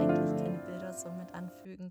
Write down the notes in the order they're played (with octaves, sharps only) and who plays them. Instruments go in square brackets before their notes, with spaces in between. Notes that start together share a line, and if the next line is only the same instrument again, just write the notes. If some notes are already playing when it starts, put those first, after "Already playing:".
Already playing: [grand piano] D3 F3 A3 [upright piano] C4 D4 E4
[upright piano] F4